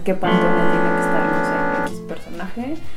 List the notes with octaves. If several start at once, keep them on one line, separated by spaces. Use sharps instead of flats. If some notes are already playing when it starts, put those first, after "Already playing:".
F3 A3 B3 C#4 D4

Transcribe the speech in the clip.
qué pantone tiene que estar, no sé, X personaje